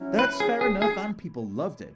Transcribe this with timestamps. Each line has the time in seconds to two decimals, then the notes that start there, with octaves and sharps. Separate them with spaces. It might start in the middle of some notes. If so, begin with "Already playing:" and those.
Already playing: F#3 C#4 E4
0.19 B4
0.40 G#4
0.61 G#4
0.82 G#4